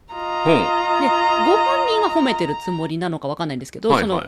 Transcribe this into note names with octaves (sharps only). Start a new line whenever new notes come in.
F4 D#5 A#5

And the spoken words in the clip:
ほんでご本人は褒めてるつもりなのかわかんないんですけど、はいそのはい。